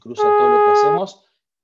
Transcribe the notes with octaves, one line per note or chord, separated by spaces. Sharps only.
G#4